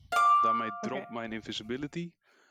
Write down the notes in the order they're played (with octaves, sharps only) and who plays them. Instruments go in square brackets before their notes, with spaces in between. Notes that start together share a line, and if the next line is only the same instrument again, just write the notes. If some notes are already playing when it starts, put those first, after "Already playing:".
[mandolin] F5 D6